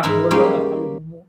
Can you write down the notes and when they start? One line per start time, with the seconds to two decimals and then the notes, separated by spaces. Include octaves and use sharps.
0.03 G#2 E3 D#4 E4 A#4 B5
0.31 G3 G#3 A#3 C#4 D#4 G4